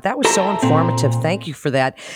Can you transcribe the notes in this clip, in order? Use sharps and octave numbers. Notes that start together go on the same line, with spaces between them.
A4 E5 A#5
A#2 C4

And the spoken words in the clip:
That was so informative. Thank you for that.